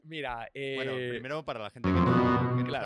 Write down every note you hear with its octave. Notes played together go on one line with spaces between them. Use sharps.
F#2
F2
B2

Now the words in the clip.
Mira, eh, Bueno, primero para la gente que no, que no claro.